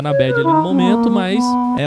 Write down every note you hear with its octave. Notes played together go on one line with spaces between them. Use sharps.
C#5
B4
A#4
E4
D#4
C#4
B3
A#3
B3